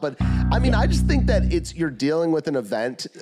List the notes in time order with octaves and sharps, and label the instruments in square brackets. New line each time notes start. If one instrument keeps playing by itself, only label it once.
[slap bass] B1 F#2